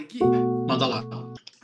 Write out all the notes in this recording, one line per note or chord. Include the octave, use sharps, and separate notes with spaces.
B2 A3 F#4